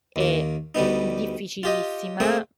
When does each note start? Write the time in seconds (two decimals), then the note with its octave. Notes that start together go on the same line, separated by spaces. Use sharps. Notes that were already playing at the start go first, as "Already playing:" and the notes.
0.16 D#2 A#3
0.75 D2 G3 B3 D#4
1.63 F4 G4 D#5
2.20 A3 A#3 C4 G#4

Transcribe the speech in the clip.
è difficilississima